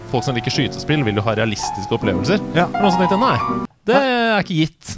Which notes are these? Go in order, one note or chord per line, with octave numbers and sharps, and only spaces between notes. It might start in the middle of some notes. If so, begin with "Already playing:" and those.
Already playing: A2 F3
F#5
C#3 F#3 A#3
G5
A5
G#5
C3 D#3 G3 B3
F5
G#5
A#5
B5
A#5
B5
C#6
D6
B2 G3 A#3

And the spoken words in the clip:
Folk som liker skytespill, vil jo ha realistiske opplevelser. Ja. Men noen som tenkte nei, det er ikke gitt.